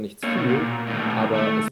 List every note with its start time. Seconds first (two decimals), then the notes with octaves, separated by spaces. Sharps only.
0.24 A#3 C#5
0.37 B2
0.49 A#2
0.87 D#2 A2
1.35 A3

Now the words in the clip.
nichts fühlt. Aber es